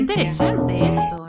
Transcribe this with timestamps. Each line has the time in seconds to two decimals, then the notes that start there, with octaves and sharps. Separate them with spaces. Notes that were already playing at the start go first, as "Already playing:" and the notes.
0.15 D#2
0.40 B1
0.58 E1
0.81 E2
0.97 G#5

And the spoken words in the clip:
Interesante esto.